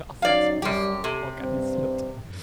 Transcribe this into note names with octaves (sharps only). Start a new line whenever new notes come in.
F#3 C#4 D#4 D5 F5
F#2 G3 G4
C3 G4 A4
G2 C4